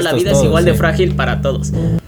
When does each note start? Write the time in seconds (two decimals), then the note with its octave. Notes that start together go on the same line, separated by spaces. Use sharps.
0.25 D2 D3 G3
1.73 A#1 A2 E3